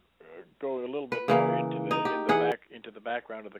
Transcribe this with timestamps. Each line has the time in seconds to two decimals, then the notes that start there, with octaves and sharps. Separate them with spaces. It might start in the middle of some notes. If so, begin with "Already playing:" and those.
1.12 B4
1.28 C#3 E3 A#3
1.91 D#4
2.05 G4
2.29 E3 G#4 F#5